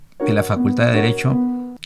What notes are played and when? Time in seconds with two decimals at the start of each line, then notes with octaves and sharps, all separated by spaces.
0.20 D4 F#4 A#4 C#5
0.56 B3
0.94 D4 F#4 A#4 C#5
1.31 B3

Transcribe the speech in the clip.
de la Facultad de Derecho